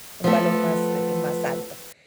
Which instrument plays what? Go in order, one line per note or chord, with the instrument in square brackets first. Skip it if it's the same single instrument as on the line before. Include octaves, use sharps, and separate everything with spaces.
[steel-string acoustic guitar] F3 A3 B3 A4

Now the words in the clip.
un valor más, eh, más alto